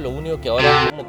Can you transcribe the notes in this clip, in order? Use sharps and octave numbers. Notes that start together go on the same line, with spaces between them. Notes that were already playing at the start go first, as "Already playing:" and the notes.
C3 F#4 G4 A4